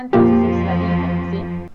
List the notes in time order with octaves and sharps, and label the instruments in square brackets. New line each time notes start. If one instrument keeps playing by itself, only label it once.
[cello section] F2 F3 [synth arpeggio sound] A#2 A#3 G4